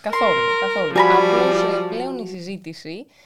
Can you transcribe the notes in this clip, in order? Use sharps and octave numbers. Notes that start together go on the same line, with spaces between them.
A#4 C6
F3 G3 F#4 G#5 A#5 B5